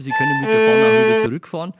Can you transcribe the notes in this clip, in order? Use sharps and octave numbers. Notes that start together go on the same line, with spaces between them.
A5
A3